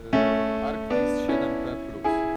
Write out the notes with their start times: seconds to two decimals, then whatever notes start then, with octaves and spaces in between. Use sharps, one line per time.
0.13 A3 C#4
0.90 B3 D4
1.28 C#4 E4
2.04 E4 G#4